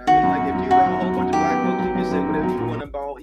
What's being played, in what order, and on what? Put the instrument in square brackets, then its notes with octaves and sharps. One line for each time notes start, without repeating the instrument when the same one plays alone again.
[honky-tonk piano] D#3 [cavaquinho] F#4
[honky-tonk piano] F#2
F#2
F#3
[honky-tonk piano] F#2 [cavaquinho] F#4
[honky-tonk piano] F#3
F#3
F#3
[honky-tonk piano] D#3 [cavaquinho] G4
[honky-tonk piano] B3
F#3
F#3
F#3
F#2
D#3
F#3
A#2